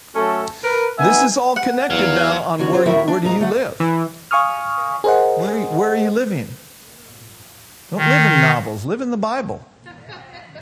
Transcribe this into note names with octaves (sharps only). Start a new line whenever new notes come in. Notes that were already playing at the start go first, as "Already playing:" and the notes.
F#3 A3 C#4 A4
A#4 B4
B3 D#4 E5 F#5 G#5
F#5
E2 F#3 F5 F6
D#2 D3 F#3 C#4 F#4
F4 G4 C5
D2 A2 E4 F#4 A#4 E5
D4
G#2 D#4 F4 A#5
D2 A3 F#5
E3
F5 G#5 C#6 D#6 F6
G#4 A#4 C5 D#5 F#5
D#3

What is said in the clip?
This is all connected now on where, you, where do you live? That's right. Where, where are you living? Don't live in novels, live in the Bible.